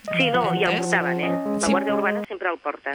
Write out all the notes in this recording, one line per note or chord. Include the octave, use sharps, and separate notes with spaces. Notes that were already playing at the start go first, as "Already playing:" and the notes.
D#5
F5
F3 F#5
F3
F3
F3
C#4 D#5
G#3
C#4
G#3